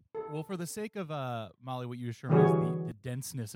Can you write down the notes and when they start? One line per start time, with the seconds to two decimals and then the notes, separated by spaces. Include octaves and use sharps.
0.15 A4
2.29 D3 E3 G3 F#4 G#4 C#5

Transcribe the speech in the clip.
well, for the sake of uh, Molly, what you assure me is the the denseness